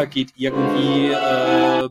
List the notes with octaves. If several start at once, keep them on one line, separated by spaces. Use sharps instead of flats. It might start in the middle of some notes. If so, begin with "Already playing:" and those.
D3 G#3 F4 F#4 B4 C5
C#4 E5 F#5
E4 F#5 G#5 A5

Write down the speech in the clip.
ja. geht irgendwie äh,